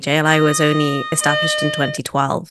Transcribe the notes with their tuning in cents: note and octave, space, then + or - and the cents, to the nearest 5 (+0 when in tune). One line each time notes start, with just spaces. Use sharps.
D#5 -15
D#5 -40